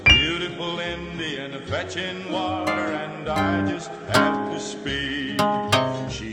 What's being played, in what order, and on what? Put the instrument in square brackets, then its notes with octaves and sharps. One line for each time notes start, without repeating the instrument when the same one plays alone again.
[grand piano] D7 F7
[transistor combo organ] D#4
[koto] G#3 D5 F5
[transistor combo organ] G2 [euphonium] D4 [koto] F4 G5
[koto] G#3 C#4 D#4
G#3
C3 C#5 D#5 G5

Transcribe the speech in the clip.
beautiful Indian fetching water and I just had to speak. She